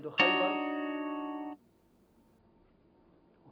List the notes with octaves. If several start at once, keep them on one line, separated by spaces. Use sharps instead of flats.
D4 D#4 F#4 C#5